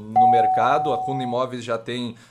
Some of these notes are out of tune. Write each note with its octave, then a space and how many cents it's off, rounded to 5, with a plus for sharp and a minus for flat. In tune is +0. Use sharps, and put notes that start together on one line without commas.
F#5 +20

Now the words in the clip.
no mercado, a Cuna Imóveis já tem